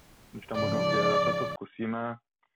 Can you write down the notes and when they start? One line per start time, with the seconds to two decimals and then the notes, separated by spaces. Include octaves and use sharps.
0.55 G#2 C#3 F3 D5